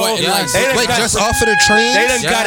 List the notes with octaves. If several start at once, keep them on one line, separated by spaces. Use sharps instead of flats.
B4
G#5